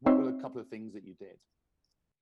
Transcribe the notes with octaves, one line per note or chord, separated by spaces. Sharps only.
C4 D#4 C#5 E5 C6